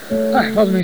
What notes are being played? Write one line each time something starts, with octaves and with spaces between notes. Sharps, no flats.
A3 C#5